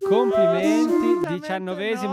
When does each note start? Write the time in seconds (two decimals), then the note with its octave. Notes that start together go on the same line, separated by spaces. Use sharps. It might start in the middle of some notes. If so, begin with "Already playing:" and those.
0.02 G4
0.32 E5
0.63 D#4
0.88 F4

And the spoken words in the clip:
Complimenti. Diciannovesimo